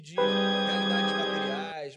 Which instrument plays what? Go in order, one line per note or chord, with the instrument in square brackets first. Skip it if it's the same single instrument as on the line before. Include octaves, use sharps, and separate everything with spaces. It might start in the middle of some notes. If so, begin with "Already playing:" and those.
[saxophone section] G#2 C4 G4 [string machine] G3 D#6 G6 [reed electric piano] B4 [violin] G#6